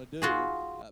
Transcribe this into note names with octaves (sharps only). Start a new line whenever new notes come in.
F4 F#4 G#4